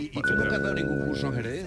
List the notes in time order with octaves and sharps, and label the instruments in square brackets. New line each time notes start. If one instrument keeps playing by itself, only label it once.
[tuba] C#2 [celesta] F#6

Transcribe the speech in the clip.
¿y, y- y tú nunca has dado ningún curso en Jerez?